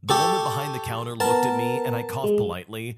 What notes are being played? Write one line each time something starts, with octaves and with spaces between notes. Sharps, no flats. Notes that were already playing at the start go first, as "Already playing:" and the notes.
G4 A4 C#6
B3 A#4 A5
G#3